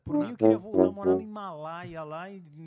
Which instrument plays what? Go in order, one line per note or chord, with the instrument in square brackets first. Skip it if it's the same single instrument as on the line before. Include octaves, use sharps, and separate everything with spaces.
[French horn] D4
[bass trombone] A2 [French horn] E4
[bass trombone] F#2 [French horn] E4
[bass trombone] F#2 [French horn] F#4